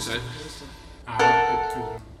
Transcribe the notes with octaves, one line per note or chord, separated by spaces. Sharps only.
A4 A#4 E5 F#5